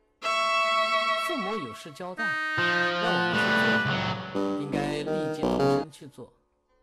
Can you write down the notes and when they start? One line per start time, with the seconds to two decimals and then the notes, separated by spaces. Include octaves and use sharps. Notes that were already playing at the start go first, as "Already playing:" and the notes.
0.22 E5 C#6
2.18 D#4
2.58 F3
3.05 F#5
3.33 A2 G3 B4
3.86 C#2 F#3
4.34 G2
4.72 G1
5.06 D#3
5.43 B1
5.59 C#3